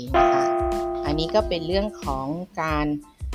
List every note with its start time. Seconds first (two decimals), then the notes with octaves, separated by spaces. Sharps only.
0.14 F4 E5 G5 D#6